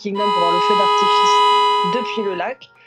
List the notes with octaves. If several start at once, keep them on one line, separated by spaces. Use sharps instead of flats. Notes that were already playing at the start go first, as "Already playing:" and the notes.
G#4 B5